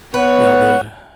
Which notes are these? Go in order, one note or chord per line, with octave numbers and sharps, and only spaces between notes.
B3 B4 C#5 F#5